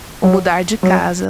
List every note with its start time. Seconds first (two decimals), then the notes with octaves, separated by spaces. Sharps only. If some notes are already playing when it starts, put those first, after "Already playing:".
0.24 F#3
0.83 F#3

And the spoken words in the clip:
ou mudar de casa